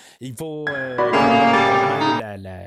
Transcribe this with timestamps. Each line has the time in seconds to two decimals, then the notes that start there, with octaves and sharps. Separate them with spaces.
0.67 G#6
0.98 F#4 D5 B5
1.13 A2 C#3 A#3 G#4
1.53 G3
2.00 D#4